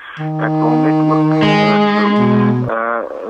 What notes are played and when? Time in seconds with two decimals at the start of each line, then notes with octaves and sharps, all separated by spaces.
0.19 D#3
1.43 G#3
2.18 B2